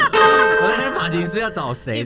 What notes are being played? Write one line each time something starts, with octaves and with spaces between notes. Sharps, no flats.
A4 C5 D#5